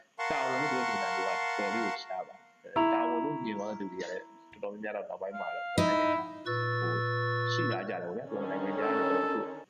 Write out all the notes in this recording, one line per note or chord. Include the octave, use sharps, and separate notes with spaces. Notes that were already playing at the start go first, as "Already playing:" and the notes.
A#4 F5 F#5 A5 C6 C#6
E4 A#5 C#6 F7
F5
D#4 E4
A#2 B4 C#6 E6 A6
D3 D#3 C#4
A4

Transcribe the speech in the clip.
တာဝန်လို့တို့ပြင်တာမျိုးကတော်လေးကိုရှားပါတာဝန်လို့မြင်သွားတဲ့သူတွေကလည်းတော်တော်များများတော့နောက်ပိုင်းမှာတော့ကျွန်တော်နိုင်ငံမှာဟိုရှိလာကြတယ်ဗျာကျွန်တော်နိုင်ငံခြားကနေကျွန်တော်တို့